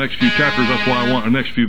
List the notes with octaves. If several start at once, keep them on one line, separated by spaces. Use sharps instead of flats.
G#3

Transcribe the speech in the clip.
next few chapters. That's why I want, or next few